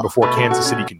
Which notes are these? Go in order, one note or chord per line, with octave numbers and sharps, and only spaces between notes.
B2 A3 B4
A4
F#4
C#4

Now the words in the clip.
before Kansas City can